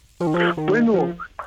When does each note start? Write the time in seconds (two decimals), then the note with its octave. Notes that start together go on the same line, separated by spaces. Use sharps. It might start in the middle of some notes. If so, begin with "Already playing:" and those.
0.20 F3
0.27 D#3
0.34 F3
0.57 D#3
0.94 F3